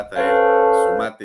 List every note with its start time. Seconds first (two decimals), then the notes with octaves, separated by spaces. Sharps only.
0.16 C#4 A4 B4 C5 F5